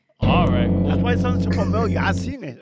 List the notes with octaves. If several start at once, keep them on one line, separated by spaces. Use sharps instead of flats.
F1 F#2 E3